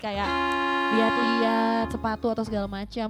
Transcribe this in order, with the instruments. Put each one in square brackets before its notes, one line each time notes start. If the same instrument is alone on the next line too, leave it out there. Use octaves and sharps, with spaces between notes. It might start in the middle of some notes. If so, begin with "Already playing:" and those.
[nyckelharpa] C#4 F4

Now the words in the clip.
kayak lihat-lihat sepatu atau segala macam.